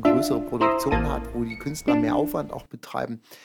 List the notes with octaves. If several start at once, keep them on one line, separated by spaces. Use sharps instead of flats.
D4 F4 E5
E4 C5 A#5 C6 D#6 E6
A1 A#3 A5 D#7
C#7
D4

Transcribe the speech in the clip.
größere Produktion hat, wo die Künstler mehr Aufwand auch betreiben,